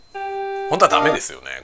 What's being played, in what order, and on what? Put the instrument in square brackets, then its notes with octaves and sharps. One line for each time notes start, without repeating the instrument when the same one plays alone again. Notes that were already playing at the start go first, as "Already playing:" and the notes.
[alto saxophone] G4
[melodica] D4 [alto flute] A#4 [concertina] D#5 F5